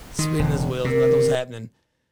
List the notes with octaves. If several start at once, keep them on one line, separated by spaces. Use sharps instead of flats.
D#3 C6 D#6 C7
E1 D3 G#3
C3 A#3 D5 E6